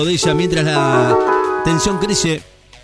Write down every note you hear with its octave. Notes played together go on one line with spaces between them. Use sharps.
F#4 A4
E4 G#4
D#4 F#4
F#4 A4
G#4 B4